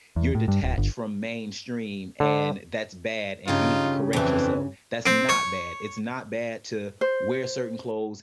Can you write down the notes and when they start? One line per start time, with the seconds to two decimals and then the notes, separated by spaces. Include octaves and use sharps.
0.16 E2
0.35 A2
0.48 G2
0.63 D1
0.78 G1
2.20 D3
3.48 G2 C#3 D#4 F4
4.13 F2 E3 C4 D4
5.06 C4
5.29 C#5
7.01 C5